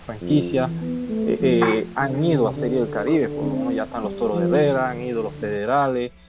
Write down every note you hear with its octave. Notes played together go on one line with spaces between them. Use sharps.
F2
E3
B3
A3
F3
D3
C3
D3
C4
G3
F3
D3